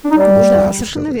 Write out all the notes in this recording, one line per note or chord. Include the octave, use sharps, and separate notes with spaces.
D4
D#4
G3